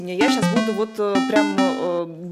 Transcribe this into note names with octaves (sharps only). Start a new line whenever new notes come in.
D4
C4
F3
A3
C4
D4
C4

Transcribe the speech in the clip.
меня, я сейчас буду вот э, прям, э,